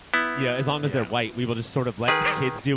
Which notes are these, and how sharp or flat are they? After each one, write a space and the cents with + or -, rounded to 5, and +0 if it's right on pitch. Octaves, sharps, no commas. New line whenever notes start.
B3 +0 E4 +0
D#3 +0 G#4 -10 B4 -25